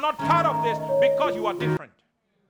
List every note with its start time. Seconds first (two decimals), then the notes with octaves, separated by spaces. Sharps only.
0.19 D#3 A3 C#4 A#5
0.54 A#5
0.72 D#5
0.89 C#5
1.24 F4
1.59 D#3 A#3 F#4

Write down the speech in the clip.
not part of this because you are different.